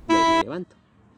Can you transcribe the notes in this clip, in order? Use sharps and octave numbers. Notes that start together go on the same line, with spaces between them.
E4